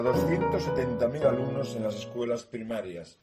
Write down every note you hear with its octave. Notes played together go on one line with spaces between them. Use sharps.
A#4
E2 C#3 F#3 C#4 B4
A#4
B4
A#2 G#3 B3 C#5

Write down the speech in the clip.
270.000 alumnos en las escuelas primarias